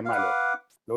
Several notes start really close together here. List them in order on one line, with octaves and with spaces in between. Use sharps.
F5 B4 F#5 D6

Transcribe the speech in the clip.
malo. Lo